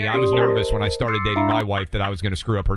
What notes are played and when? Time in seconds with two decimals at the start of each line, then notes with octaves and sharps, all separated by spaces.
0.13 C#4 G4 D5 C6 D#6
0.33 A#4 C5 D#5 A5
1.08 C6 D6 E6 A6 C7 C#7
1.35 D4 E4 E5 F5 A#5 B5